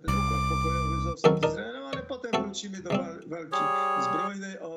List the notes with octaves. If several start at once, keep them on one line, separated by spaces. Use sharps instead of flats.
C2 D6
F#2 D#3 C4 F#4 A4 A#4
D4 D#4 A#4
C#5
A3 C4 F#4 A4
C3 G3 C4
G3 G#4 C#5